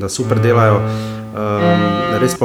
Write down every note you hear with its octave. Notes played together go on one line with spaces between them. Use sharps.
A2
F3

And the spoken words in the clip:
da super delajo. Um, res pa